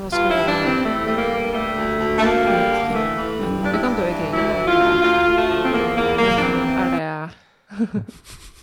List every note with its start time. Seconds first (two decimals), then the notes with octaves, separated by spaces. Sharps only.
0.13 G2 F4
0.30 E4
0.36 G2
0.48 D4
0.60 E3
0.65 C4
0.82 E3 A3
1.06 G3 A3
1.17 A#3
1.29 G2
1.52 G3 A3
1.76 D2
2.00 D2
2.18 A3
2.22 D2 A#3
2.46 G3
2.69 D3
2.93 E3 A3
3.16 E3
3.39 G3
3.62 G2 D4
3.72 E4
3.81 G2 D4
4.09 E3
4.32 D2 E4
4.56 D2
4.68 F4
4.79 D2
5.02 D2 F4
5.26 D2
5.38 A3
5.49 F3
5.63 C4
5.72 E2 A#3
5.95 E2 A#3
6.19 E2 A#3
6.37 D4
6.42 E3 C4
6.66 E3